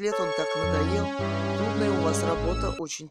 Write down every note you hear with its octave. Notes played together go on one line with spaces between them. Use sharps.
A4 C#5 C#6
F2 C#4
G2 E3 G4
C#3 G#3
G2
A1 E6